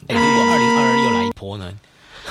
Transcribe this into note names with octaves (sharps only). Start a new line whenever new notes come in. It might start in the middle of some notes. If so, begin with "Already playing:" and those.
A#3 B5